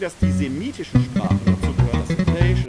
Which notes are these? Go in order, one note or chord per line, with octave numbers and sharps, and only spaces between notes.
F#2 F#3
B2 B3
G3
F#3
G2 G3
F#2 F#3
D#2 D#3
B1 B2
D#2 D#3
E3
F#3
E2 E3
B1 B2